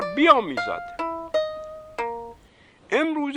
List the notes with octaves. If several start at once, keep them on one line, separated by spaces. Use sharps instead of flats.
D5
F5
E4
D#5
A#3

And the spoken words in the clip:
بیامیزد. امروز